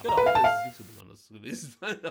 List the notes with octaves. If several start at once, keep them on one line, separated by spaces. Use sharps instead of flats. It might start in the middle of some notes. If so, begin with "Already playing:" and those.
A#5
B4
F5
A5
F5